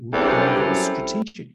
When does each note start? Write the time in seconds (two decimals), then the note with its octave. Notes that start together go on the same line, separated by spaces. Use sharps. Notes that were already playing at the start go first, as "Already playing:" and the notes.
0.13 E2 G3 C4 E4 A4
0.21 G2
0.28 F#2
0.42 G2
0.57 F#2 G3 C4 E4 A4